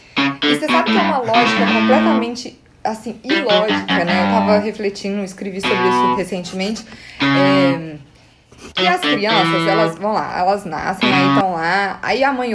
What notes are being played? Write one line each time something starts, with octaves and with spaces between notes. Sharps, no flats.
C#3
D3
B2
A2
G2
B2
A2
G2
A2
G3
F#3
G2
F#2
G2
B2
C#3
F#3
D3
E3
B2
C#3